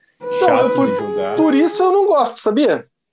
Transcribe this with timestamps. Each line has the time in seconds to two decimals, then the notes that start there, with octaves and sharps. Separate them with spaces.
0.24 B4
0.99 G#4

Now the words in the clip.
chato por, de jogar. Por isso eu não gosto, sabia?